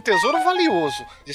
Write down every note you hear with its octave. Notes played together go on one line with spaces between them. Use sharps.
A#5
D6
F#5
F#5
G#5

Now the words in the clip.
tesouro valioso, de